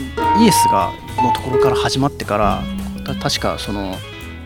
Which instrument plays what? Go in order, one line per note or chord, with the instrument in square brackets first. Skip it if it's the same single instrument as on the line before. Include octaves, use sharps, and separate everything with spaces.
[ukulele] D#4 E4 A#4
A#5
A5
G#4
[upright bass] G3